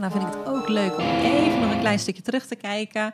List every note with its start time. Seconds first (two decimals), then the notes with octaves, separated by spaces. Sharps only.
0.09 D3 G#3
0.54 D3 D#3 E6
1.01 E2 A2 E3 C4 F4 D6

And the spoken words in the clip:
Dan vind ik het ook leuk om even nog een klein stukje terug te kijken.